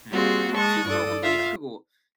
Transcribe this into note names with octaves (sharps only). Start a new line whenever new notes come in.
G3 A#3 C4 F4 F#4 G#4
G#3 A5 C#6 D#6 F#6
G2 A4 D5 D#6
F4 E5 F5